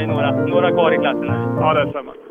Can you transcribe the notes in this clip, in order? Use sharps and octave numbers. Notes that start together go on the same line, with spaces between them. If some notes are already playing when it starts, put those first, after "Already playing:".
Already playing: A2
C3 D5
E5
C4 D5
D3 A#4
A3 C5
F3 C5
A#4
A#3 C5
D4
F3
A#2 A#4
C4
F1 D5
D3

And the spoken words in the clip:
är några, några kvar i klassen här. Ja, det stämmer.